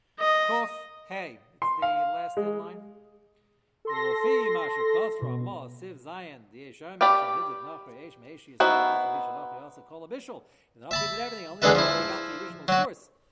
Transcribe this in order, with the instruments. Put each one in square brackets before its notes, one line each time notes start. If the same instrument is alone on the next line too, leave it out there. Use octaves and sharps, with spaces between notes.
[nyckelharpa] D#5
[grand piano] C6
F5
G#3
[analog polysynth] A4 C6 A#6
B2
[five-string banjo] G4 B4 D5 F5 G5
B3 D#4 E4 F#4 C5
[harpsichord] E5 A5 B5
E2 G#3 D4 A4 B4 E5
F3 E4
F#3 F#4